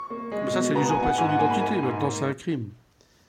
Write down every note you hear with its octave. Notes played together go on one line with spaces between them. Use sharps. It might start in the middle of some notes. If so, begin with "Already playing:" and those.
Already playing: C#6
A#3
G#3
B2
B3 A#5
G#5
B3
F#5
G#2 G#5
F#5
A#3 G#5
B5
A#3 G#5
G#2
A#3